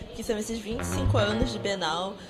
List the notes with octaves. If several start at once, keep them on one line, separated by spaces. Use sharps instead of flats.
E2
F2
F#2
G#2
A2
A#2